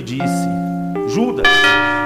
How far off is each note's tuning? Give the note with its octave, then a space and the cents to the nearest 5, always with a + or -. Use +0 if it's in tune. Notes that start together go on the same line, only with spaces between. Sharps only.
F3 +0 C#4 +0 F5 +0
D#4 -45 G4 +25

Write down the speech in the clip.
disse: Judas,